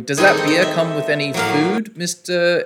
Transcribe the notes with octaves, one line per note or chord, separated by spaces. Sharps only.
D#3 G3 C4 D#4 G#4
A4
D#5
D#5
E5
A2 F#3 A#3 F5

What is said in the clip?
Does that beer come with any food, Mr.